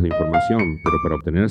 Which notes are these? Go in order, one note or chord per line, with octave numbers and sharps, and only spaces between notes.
D#5
F5
C#7
D6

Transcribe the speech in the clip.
de información, pero para obtener